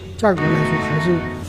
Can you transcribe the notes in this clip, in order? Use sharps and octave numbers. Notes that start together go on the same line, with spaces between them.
G#2 B2 E3 A3 D#4 F#4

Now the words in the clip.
价格来说还是